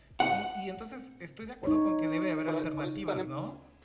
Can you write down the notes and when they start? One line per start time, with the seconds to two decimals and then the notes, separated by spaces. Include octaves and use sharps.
0.20 F#5
1.63 D#4 C#5